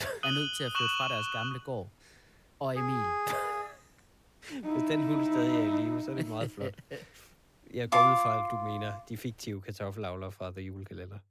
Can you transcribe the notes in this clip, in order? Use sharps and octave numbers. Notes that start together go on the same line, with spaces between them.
D#6 F#6 D#7 F#7 G7
C#6 F#6 E7 F#7
G#4
D#4 E4
F4 D6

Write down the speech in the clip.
er nødt til at flytte fra deres gamle gård, og Emil. Hvis den hund stadig er i live, så er det meget flot. Jeg går ud fra, at du mener de fiktive kartoffelavlere fra The Julekalender.